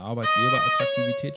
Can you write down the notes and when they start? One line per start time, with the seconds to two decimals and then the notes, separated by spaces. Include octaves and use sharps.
0.23 D#5
0.79 C#5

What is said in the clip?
Arbeitgeberattraktivität